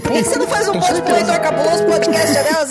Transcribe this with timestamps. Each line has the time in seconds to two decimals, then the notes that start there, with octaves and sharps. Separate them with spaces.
0.05 C4 A#4
0.25 A3
0.47 E3
0.68 E3
0.89 C4 B4
1.09 A3 F5
1.21 E5
1.30 E3 D#5
1.51 E3
1.71 G#3
1.93 E3
2.13 A2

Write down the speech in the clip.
Por que você não faz um com bot pro certeza. Leitor Cabuloso podcast delas?